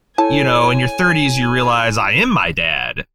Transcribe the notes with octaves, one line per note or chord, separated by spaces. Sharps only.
E4 A4 C#5 G#5 A5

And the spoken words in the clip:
you know, in your 30s you realize I am my dad.